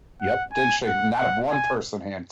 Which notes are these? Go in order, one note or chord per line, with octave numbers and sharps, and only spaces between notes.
F#5
G#5
F#5
F#5
G#5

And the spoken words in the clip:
yep. Didn't shake not a one person hand.